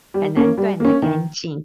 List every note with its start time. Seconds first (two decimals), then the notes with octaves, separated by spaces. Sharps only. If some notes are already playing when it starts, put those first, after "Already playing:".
0.14 G3
0.37 A#3 C#4
0.58 G3
0.80 A#3 C#4
1.02 D#3